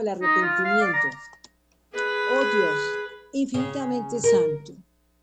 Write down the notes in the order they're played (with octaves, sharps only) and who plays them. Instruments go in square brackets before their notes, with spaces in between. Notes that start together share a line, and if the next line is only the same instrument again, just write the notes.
[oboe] D#4
F4
F5
D5
A#5
[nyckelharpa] G#4 B4
[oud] C#3
A#4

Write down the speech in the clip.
el arrepentimiento. Oh Dios, infinitamente santo,